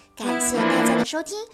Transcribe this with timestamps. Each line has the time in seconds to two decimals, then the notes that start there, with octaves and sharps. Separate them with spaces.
0.23 B3 E4
0.55 E3 F3 A#3 D4 E4